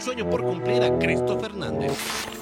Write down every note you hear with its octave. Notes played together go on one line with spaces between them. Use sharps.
F2
B2
B2
E2
B2
D#2
D#2
C#3